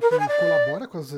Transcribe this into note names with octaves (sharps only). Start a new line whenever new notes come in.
A#4
B4
G#5
D5